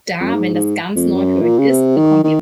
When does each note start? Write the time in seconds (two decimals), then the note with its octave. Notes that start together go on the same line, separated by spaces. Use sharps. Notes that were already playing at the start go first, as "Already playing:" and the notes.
0.20 F2
0.26 F#2
0.34 G#2
0.54 G#2
0.95 F2
1.15 F#2
1.42 A#2
1.59 C#3
1.69 C3
1.97 D#3
2.23 D#3